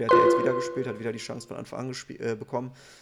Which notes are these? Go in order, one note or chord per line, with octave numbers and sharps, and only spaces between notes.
F4 B4 C6